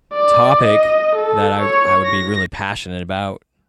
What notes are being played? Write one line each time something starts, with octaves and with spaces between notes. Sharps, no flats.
D5
D#5
A4
C#5
A#6